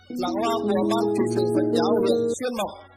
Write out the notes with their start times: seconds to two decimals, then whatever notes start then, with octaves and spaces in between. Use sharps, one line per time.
0.10 B3
0.27 E4
0.45 G#4
0.63 G#3
0.82 E4
1.00 G#4
1.18 A#2
1.36 G#4
1.54 D#4
1.73 A#3
1.90 A#3
2.08 A#3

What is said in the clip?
lặng hoa của ban trị sự Phật giáo huyện Xuyên Mộc.